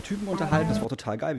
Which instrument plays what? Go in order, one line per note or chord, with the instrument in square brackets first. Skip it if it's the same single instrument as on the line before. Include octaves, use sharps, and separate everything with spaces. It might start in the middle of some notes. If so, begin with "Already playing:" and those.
[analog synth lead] G3
[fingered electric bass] G#2 E3 [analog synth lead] A3
[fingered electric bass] A1 G#3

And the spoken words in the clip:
Typen unterhalten. Das war auch total geil.